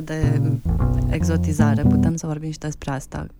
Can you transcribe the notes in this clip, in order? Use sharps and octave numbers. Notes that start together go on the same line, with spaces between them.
A#2 C#3
A1 E2
F#1 B1 B2
F2
A2 A3
F2 B2 G3 B3